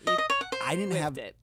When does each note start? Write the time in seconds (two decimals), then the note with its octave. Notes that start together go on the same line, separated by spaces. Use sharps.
0.07 D#5
0.18 D#5
0.30 C#5
0.41 F#5
0.52 C5